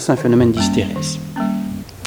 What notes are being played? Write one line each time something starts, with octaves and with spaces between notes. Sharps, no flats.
D#3
G3 A#3 C#4
D#3
G3 A#3 C#4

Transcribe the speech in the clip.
ça un phénomène d'hystérèse.